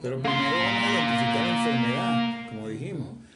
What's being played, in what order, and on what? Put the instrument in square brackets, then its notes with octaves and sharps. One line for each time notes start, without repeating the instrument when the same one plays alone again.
[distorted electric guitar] A#3 C6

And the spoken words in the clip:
Pero primero vamos a identificar la enfermedad, como dijimos.